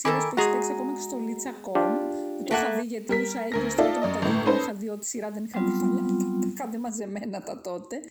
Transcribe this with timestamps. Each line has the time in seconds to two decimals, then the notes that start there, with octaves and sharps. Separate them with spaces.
0.05 D#3 A4 A#4 G#5 B5 D6
0.37 G#3 F#4 G#4 A#5
1.75 D4 F4 G4
2.51 A3 A#3 F#5
3.09 G3 A#4 B6
3.52 D2 A#4 A#6
3.78 D#4 F4 A4 D5 E5
4.02 F#2 D5 D#5
4.22 G1 A2
4.46 C#4 D#4 A4 B4 C5
5.54 F#3 G3 B3 C4 F4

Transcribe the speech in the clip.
σειρές που έχεις παίξει, ακόμα και στο Λίτσα Κομ, που το είχα δει γιατί ούσα έγκυος τότε με τα δίδυμα, είχα δει ότι σειρά δεν είχα δει παλιά, τα είχα δει μαζεμένα τα τότε.